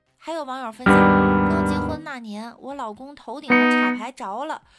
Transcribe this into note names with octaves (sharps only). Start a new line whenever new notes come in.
D#2 G#2 D#3 G3 B3 D4 B5 F6
B3 D#4 C#7